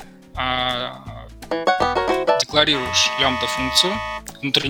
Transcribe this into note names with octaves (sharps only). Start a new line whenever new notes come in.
E3
C#5 F#5
B3 G4
F#4 A#4 C#5
E4 F#4 C5
B4 D5 E5 A5
D#5 A5 B5 C#6